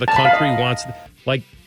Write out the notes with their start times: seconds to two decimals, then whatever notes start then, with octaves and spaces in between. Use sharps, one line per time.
0.08 A5
0.16 B5
0.25 F5
0.33 D#5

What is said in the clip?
the country wants like